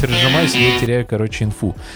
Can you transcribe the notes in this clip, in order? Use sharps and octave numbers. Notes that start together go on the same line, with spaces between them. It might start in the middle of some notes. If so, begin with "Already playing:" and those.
F3
F2
B2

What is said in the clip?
разжимаюсь, я теряю, короче, инфу.